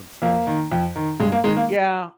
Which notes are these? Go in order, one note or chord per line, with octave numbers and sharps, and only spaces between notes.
F2 A#3
D#3
F2
D#3
G2 G#3
A#3
D#3 G#3
A#3